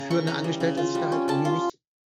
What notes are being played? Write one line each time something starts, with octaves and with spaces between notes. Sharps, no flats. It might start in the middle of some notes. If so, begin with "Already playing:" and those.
Already playing: C#3 C#4 A#5
E3 C#6
C#4 A#5
G3
C#3
F4
G3
C#4
G3 A5
F4